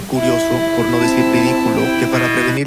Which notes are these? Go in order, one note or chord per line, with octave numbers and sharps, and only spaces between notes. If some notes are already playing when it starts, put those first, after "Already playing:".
E4 E5
C4 A5
E4 G5
B2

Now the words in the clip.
curioso, por no decir ridículo, que para prevenir